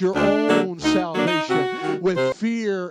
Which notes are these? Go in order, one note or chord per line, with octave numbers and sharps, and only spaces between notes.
D2 D4
D3 F#3 A#3 D4
D2 D#4
D3 F#3 A#3 D4
D#4
C3 F#4
D#3 G3
C3 C5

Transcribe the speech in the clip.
your own salvation with fear